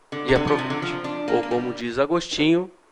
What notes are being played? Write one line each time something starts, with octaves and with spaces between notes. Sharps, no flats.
D3
C3
D3
F3
C3
D3
F3
D4
A#3
A#3
G3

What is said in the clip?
e aproveite. Ou como diz Agostinho,